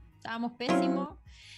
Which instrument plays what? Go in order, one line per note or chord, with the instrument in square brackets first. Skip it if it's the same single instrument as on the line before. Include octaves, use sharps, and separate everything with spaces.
[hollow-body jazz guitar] F#3 C4 C#4 [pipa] E4 F4